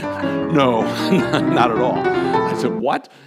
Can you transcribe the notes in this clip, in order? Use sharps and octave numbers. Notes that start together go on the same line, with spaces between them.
G2 D4
E3 G#3 C#4
E2
B2 F#3 B3
A#2 D4
G3 A#3 D#4
C2 F4
C3 D#3 F#3 D#4
E4
E2 F4
C3 D#3 F#3 F#4
E2 G4
F#4
C3 F3 F4
G4
A2 A4
F3 A3